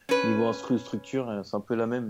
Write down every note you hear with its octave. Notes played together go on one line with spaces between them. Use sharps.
C#4 B4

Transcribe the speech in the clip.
Niveau instru structure, euh, c'est un peu la même.